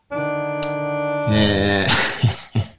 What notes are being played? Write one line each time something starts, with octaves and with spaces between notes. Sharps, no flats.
D3 D#3 D4
E2 D3